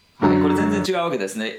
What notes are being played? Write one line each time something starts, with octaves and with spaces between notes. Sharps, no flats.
F#2 D3 F#3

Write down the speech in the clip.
はい、これ全然違うわけですね。